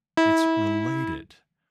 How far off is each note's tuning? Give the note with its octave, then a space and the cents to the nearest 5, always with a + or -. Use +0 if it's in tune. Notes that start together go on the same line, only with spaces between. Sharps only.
E4 -25